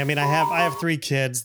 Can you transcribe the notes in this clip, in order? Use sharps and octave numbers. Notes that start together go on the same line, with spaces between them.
G4 B5
A#5
G4 C#6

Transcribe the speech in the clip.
I mean, I have I have three kids.